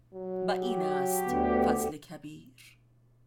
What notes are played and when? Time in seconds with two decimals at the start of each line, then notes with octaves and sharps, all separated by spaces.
0.14 F#3
0.61 G4
1.25 D2 D3 B3